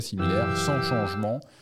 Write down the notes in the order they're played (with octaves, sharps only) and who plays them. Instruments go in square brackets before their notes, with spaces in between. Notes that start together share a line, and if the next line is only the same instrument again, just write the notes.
[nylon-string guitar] F#2 [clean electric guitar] E3 [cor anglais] G4 [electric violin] F5 E6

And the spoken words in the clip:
similaire sans changement